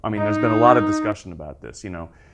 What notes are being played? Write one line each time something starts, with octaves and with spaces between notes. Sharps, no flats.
D#4